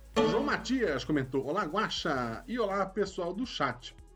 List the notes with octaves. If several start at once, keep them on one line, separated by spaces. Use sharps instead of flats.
A3 D4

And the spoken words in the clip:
João Matias comentou: Olá, Guaxa! E olá, pessoal do chat.